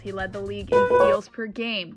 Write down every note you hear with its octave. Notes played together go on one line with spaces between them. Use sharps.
B4
B4
C#5